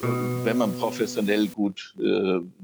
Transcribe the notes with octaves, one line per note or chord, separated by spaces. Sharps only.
B2